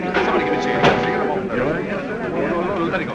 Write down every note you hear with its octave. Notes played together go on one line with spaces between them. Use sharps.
B3 G4 G#4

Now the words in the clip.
Somebody give me a cigarette. Give me a moment. Let it go.